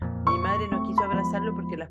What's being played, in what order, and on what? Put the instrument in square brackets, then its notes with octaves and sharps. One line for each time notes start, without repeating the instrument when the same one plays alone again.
[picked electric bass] F2 A#2
[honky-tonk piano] C#6
[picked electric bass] A3 C4
[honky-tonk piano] B5
[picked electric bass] F3 G#3 B3